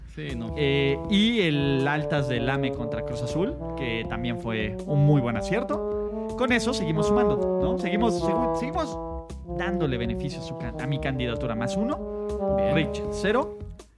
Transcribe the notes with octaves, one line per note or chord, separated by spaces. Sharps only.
E3
E3
D3
C#3
D3
E3
F3
F#3
G3
G3
G#3
A3
A3
G#3
F#3
F3
E3
E3
F3
F#3
E3
D#3
D3
G3
G#3
G3
G#3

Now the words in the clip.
Sí, no. Eh, y el altas del AME contra Cruz Azul, que también fue un muy buen acierto. Con eso seguimos sumando, ¿no? Seguimos, segu- seguimos dándole beneficio a, su can- a mi candidatura más uno. Bien. Rich cero.